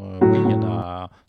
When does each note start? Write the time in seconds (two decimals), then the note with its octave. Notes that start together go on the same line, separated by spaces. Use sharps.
0.21 A2 F#3
0.45 A2